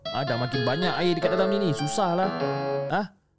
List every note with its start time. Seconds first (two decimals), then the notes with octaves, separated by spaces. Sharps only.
0.06 E5
0.27 F4
0.53 G#4
0.82 F4
1.22 A2
1.79 G5
2.23 E2
2.40 C#3